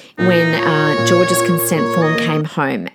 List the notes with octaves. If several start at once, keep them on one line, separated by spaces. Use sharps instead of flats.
A#2 D#4
F4 C#5
A#2
F4
A#3 C#5
D#5
A#3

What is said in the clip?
when uh, Georgia's consent form came home.